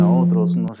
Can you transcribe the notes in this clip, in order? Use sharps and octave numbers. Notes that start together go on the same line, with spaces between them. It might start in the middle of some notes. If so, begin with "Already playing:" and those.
Already playing: F3